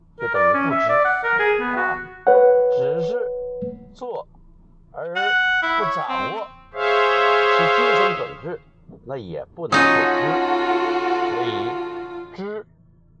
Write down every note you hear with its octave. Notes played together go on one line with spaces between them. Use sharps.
A#4
D5
C#4
E5
D5
F#5
A#4
G#4
B3
F#4
B4 C#5 F#5
F#5
E4
C#5
C4
G#4 C5 C#5 E5 F5
C#4 D#4 F4 F#4 A4 D#6